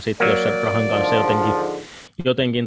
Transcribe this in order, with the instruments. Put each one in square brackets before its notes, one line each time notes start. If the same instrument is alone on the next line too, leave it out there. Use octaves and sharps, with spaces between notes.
[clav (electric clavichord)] F#3 A#3 [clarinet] D5
[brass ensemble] G#2 D3 F3